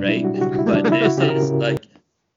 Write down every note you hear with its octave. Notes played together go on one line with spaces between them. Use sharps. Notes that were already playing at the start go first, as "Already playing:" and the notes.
Already playing: B2 F#3 G3 D4
E4
G3
F#4
G4
C#3 F#4
E4
G3
D4
C#3 E4
F#4
C#3 G4
A#4
C#3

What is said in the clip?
right? But this is like,